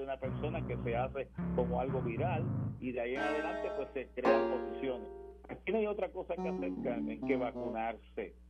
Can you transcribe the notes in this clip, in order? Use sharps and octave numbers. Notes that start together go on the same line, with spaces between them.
C2 B2
C#2 F3
A1 E2 C3 E3
D#1 G#2 C3
A3 D#4 G#4
A#3 F4 G4 G#4 C#5
F#3
F#2
D#1
D2
C3
B2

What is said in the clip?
de una persona que se hace como algo viral y de ahí en adelante pues se crean posiciones. Aquí no hay otra cosa que hacer, Carmen, que vacunarse.